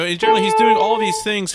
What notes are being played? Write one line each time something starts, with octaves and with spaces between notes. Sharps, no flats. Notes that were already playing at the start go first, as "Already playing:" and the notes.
A4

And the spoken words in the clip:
know, generally, he's doing all these things,